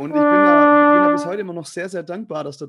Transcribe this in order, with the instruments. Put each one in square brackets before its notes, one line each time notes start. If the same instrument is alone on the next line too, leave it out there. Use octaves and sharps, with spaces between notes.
[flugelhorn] D4